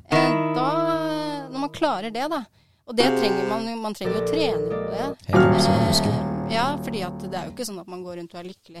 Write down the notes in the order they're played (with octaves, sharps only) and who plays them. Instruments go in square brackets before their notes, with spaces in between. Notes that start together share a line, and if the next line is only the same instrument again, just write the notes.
[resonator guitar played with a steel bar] D#3 E4
[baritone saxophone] C3 [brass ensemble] C4 G#4 [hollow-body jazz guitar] F#4 F5
[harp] A#1 G4 A4 D5 A#6
G#3 A#3 D5
[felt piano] D#1 F#3 F6